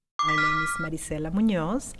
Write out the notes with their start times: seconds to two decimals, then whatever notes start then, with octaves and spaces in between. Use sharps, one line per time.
0.19 D6
0.28 B6
0.38 F6